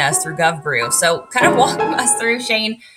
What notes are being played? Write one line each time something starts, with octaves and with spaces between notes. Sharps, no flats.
F#4
C6 E6
C#3 E3 G#3 F4 D5 A#5
A4 G#5 A5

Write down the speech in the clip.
us through GovBrew. So kind of walk us through, Shane,